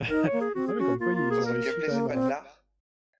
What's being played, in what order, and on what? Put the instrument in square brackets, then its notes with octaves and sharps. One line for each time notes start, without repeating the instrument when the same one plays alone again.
[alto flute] D#4 [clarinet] A#4
[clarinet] C#5
[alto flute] A#3
[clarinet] G#4
[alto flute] C4 [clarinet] F#4
[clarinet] G#4
[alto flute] C#4 [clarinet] F#4
[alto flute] A#3 [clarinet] F4
[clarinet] F4
G#4
A#4
[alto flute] A#3
C4